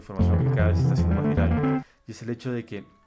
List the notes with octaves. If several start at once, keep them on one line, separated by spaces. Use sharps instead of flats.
F2 A3
E3
C3
D3
F2 E3
E3
C3
E3
E2 F3
G3
D3
A3
E2 A#3
A#3
D3
C4